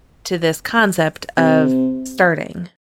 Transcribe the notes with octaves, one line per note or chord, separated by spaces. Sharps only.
C3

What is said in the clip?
to this concept of starting?